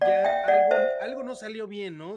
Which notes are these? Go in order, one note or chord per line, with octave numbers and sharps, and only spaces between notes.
D5 F#5
E5 G5
D5 F#5
C5 E5